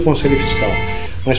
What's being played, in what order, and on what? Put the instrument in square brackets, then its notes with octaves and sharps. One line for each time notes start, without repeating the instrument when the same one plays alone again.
[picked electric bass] A1 G2 [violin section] A#3 A4 C7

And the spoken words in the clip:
conselho fiscal, mas